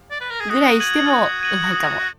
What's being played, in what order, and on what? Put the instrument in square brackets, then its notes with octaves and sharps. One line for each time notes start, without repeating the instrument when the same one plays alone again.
[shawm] D5
B4
A#4
G#4
[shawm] F#4 [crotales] D#6
[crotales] G#6 D#7 F#7
[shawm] F4
[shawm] F#4 [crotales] D#6
[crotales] G#6 D#7 F#7
D#6